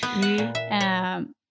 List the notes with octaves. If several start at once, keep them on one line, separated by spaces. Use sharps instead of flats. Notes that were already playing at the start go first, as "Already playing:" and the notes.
B3
F#5
A#2
E5
C#5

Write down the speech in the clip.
Mm. Eh,